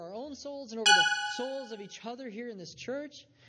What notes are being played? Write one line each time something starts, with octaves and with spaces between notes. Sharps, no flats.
G#5 F#6